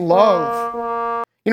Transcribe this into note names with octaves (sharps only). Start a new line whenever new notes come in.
A#3
A#3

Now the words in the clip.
love. You